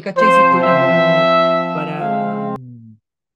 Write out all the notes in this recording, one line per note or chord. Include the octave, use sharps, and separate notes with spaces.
F3 C4 C5
E5
F3 G#3 C4 F5